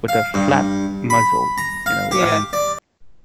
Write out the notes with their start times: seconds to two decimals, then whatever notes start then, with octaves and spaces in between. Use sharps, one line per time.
0.08 F5
0.34 G2
1.10 B5
1.58 A#5
1.86 F5
2.11 G4
2.53 D5